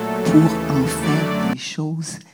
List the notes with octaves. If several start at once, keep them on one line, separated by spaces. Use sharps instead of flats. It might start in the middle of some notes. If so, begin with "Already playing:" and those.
Already playing: A#2 F#3 A3 A4
D#2 C#3 E3 A3
F#2 D3 F#3 A3 D5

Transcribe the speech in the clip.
pour en faire des choses